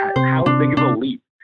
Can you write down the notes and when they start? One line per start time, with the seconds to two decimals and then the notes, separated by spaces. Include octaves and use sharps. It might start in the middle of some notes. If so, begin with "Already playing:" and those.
Already playing: G4
0.16 C3 C5
0.46 C3 D4
0.77 C3 D4